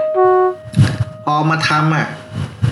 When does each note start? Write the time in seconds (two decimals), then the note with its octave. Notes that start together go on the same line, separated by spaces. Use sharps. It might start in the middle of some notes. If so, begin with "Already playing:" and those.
Already playing: D#5
0.16 F#4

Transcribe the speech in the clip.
พอมาทำอะ